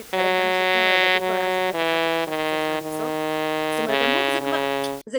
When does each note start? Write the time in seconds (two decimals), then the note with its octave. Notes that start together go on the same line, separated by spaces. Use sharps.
0.14 F#3
1.21 F#3
1.74 E3
2.27 D#3
2.81 D#3
3.88 C#3
4.41 C#3